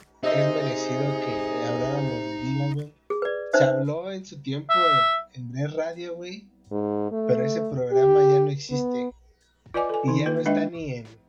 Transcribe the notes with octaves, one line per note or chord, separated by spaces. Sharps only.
C3 D#4 G#4 C5 D#5 E5
G#4
B4 D5
C#4 D#4 B4 C5 E5
E5
G#2
A3
G4
B3
F4 B4 D5 D#5 G#5 D6
A4 G#5
D#3 D#4
A#3 F4 B4
G#3 D4 B4 D#5 E5 G5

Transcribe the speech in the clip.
es merecido que habláramos de Dylan, güey. Se habló en su tiempo en, en Red Radio, güey. Pero ese programa ya no existe. Y ya no está ni en,